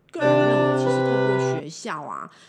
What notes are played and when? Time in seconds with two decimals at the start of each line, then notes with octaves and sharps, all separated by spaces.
0.20 C3 D4
0.86 B4